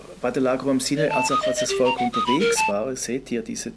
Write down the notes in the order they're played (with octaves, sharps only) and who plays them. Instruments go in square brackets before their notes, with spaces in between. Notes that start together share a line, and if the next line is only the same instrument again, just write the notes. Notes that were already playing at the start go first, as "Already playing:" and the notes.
[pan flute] D5
A5
D#6
D#5
D#5
G4
A#5
F#5
D#6
B5
A#4
A5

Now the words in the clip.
bei der Lagerung am Sinne, als auch als das Volk unterwegs war, seht ihr diese